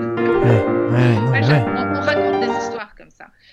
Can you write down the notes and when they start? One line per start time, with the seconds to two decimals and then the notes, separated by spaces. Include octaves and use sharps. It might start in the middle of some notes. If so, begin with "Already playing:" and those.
Already playing: A#2
0.17 A#3 F4
0.29 A#4
0.34 G4
0.42 D4
0.50 C5
0.67 A#2
0.92 A#2
1.16 A#3 A#5
1.33 G5
1.41 D4
1.50 F5
1.67 G2
1.91 D4
2.07 D5
2.16 G3 F5
2.33 G5
2.41 A#3
2.50 A#5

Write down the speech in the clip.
Ouais, ouais, non, mais ouais. On, on raconte des histoires comme ça.